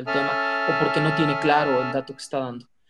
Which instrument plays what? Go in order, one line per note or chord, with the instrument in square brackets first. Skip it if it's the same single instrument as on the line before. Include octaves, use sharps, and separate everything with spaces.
[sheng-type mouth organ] C#4 A4 E5 A5 D#6 F6